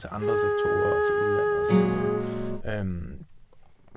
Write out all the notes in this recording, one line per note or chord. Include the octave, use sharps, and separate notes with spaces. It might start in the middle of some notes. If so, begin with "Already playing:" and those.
G#4
A#2 F#3 G#3